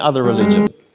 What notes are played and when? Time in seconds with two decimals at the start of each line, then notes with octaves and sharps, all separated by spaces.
0.24 G3
0.41 G#3